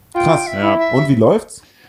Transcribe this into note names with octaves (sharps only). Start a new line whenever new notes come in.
F4 G5
E5
E4
E5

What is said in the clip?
Krass. Ja. Und wie läuft's?